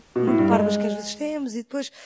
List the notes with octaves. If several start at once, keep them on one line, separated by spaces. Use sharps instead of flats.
B2
A2
G2
G#3